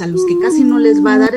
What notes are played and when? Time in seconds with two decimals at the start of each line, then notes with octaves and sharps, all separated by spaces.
0.14 F#4
0.27 F4
0.41 F#4
0.52 D#4
0.61 D4
1.07 C4